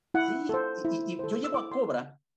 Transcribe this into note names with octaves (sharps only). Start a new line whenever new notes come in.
E4 F#5
A4 C5
E4
A4 C5
E6
E4 D6
C6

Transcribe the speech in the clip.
Sí, y, yo llego a Cobra,